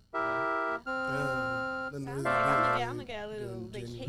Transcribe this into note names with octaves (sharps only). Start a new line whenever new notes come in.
E4 G4 A#4 E5
C4 F6
A3 A4 C5 D5 E5 F5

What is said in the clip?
LA. Yeah. Yeah, nothing So really I'm like, I'm gonna get, I'm LA gonna get a little during vacation.